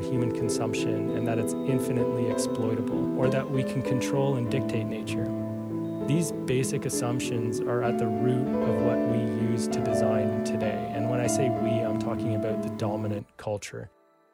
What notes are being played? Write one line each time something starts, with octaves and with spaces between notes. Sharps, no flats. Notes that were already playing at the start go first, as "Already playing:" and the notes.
Already playing: C3 E3 A4 B4
E3 A4
G#4
C3 A4
E3
B3
B3 G#4
C3 A4
B3 B4
C3 C5
B3
E3
G#3 C5
G#3 D5
D4 B4
G#3
A2
A2
A2
A2
E3
G#3 A4
E3
G#3
D4 G#4
B2
B2
A3 F5
D4
A3 A4
B4
C5
D5
D4 E5
A3
A3
B2 F5
E5
D5
A3 E5
A3
G#3 F5
D4 E5
E5
A2 F5
G#3 E5
A2
A2
G#3
A2